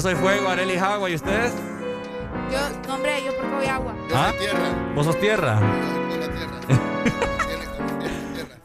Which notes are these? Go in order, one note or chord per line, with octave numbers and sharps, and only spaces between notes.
B2 G3 C4 C#5
A2 F3 G#3 C#4 C5
B4
D#3 F#3 B3 C5
C5
G3 A#3 D#4
C#5
F3 A#3 C#4 F#4
C5
C#3 F#3 B3 E4 B4
A2 E3 G#3 B3 D4 C#5
D3 G3 A#3 C#4